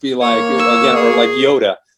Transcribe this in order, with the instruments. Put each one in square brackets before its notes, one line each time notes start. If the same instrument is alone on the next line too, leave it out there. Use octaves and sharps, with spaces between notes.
[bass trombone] A#3 [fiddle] C#5
[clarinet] E6
G#4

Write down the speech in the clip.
be like, again, or like Yoda,